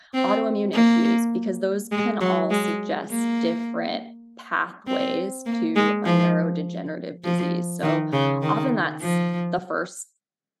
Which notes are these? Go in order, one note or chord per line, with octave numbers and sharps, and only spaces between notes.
C4
A#3
G#3
F#3
G#3
A#3
C4
A#3
G#3
F3
F3
D#3
C#3
D#3
F3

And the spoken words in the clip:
autoimmune issues, because those can all suggest different pathways to a neurodegenerative disease. So often that's the first